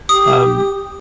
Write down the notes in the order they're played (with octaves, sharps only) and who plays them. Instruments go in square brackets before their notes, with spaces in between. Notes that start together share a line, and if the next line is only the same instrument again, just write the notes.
[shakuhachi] G4 [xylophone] D#6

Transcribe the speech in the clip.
um,